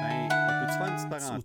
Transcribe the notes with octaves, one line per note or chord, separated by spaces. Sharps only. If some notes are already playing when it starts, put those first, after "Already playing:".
Already playing: E4 G#5
A4
E4 F#5
D5
E4
G#4